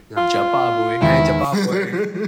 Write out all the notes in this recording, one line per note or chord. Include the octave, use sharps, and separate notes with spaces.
F4
E2 D#3 G#3 E4